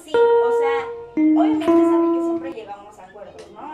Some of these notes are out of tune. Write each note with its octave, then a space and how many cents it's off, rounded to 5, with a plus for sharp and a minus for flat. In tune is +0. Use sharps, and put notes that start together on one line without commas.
A#4 +10
D#4 -5
E4 +30